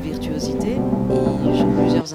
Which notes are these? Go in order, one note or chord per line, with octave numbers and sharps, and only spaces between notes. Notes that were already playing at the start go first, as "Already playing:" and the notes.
Already playing: F2
C3 G3 B3
F2
C3 G3 B3
C2
B2 G3 C4 G4
C2
B2 G3 C4 G4
C2
B2 B3 D4 G4
C2
B2 B3 D4 G4